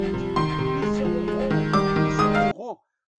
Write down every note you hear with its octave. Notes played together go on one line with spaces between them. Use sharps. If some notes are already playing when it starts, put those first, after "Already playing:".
Already playing: F3 G3
C3
D#3 C6
C3
G#3
F3
G#3
D#3
G3 D6
D#3
G#3 D#6
F5